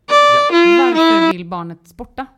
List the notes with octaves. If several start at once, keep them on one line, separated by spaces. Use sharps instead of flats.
D5
F4
E4